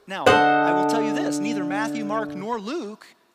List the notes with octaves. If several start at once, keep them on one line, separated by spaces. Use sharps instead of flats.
D3 A4 C5 D#5 F#5